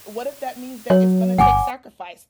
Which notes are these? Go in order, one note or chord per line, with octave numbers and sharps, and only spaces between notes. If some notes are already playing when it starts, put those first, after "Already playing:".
F#3 C#5
G1 F#5 G#5 D6